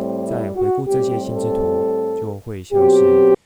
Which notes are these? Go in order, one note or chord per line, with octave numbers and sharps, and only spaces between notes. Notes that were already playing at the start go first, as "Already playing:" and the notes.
Already playing: A2 G3 C4
E4
F#4
A2 G3 C4 G4
A4
B2 F#3 C4 G4